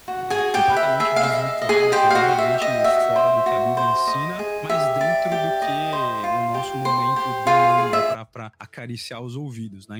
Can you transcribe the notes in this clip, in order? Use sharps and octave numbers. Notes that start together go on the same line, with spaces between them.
F#4
G#4 G#5
F#4
G4 G5
B4
E5
G#4 E5
F5
E5
D#5
D#5
G#4 G#5
G4 C5 G5
F5
F#4 F#5
G4
E5
G4
D#5
F#4 E5
C5
F#4
C5
D#5
G#4
G4 E5
D5
G4
D#5
C5
F4
G4
C5
G4
F4 G#4 F5
G#4
E5